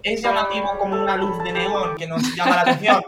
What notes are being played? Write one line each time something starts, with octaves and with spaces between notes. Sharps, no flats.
G3
C#5
A4
B5
A5
G4
D6